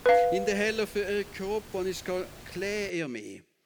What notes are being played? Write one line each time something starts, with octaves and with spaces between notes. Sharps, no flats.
B4 F5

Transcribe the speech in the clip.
Inte heller för er kropp vad ni ska klä er med.